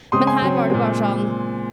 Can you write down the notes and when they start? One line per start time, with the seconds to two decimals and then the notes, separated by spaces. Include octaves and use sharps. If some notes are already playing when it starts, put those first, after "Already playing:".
0.12 C#3 G#3 C4 C6 D#6
0.27 G#5 C6
0.41 C#3 F#3 C4
0.70 A#2 G#3 C4